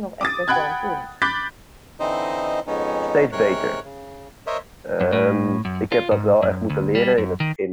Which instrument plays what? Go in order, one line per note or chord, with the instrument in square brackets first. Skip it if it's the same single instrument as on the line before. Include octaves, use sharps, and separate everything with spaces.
[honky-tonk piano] D6 D#6 A6
F#5 G5 B5 F#6 G#6
B5 D6 F#6 G6 A6 B6
[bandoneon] D3 E3 C4 D#4 C5 D#5
F2 G#2 B3 C#4 D#4
G#2 C3 A#4 C#5 F#6
C#3
A#4 C5 C#5 D#5 E5
[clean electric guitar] F#2
A2
F#2
F4
G#2
F#2
D2
G3
F#2
D#3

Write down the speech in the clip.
nog echt best wel een kunst. Steeds beter. Ehm, ik heb dat wel echt moeten leren. In het begin